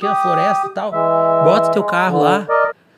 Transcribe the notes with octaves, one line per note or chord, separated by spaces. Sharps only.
G4 D#6
E3 G#3 E5
G#3
D3
A#4 D5 D#5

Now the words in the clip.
que, na floresta e tal. Bota teu carro lá